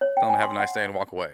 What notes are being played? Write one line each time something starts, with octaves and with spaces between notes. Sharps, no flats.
C#5
G5
G#5
C6
F#5